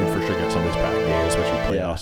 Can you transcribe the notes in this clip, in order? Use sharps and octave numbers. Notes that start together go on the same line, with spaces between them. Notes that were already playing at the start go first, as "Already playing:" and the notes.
Already playing: A2 E3 A4
C5
D5
E5